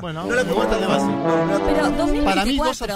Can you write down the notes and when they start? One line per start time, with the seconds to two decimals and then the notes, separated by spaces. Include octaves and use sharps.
0.22 G2 G3
0.56 A2 A3
0.89 C#3 E4
1.24 E3 D4
1.58 G2 D4
1.91 D4